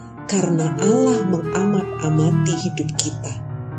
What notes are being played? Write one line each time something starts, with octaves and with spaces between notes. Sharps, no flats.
C#4
E4
A4
E4
G#4
G4
E4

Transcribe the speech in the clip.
karena Allah mengamat-amati hidup kita.